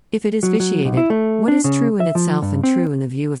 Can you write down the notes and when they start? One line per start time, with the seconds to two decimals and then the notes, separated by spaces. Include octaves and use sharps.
0.43 F#3
0.60 F#3
0.85 B1
0.97 E4
1.10 A3
1.48 D4
1.64 C#3
2.00 E5
2.15 F3
2.42 G2
2.63 C4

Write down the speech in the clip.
If it is vitiated, what is true in itself and true in the view of